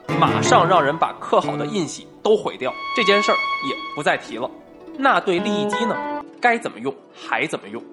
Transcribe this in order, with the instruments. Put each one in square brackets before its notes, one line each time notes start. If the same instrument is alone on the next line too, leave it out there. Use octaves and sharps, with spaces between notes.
[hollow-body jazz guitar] D3 E3 A#3 B3 C#4
A2 D3 F3 G3 A3 D#4
D#3 F4 G#4 C#5 E5 C6
B5
D3
[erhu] C#6
[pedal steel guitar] G#3
B4
D4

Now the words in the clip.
马上让人把刻好的印玺都毁掉，这件事儿也不再提了。那对利益机呢？该怎么用还怎么用？